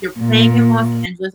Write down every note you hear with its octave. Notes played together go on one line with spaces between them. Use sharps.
A#2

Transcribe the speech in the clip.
You're playing in Los Angeles.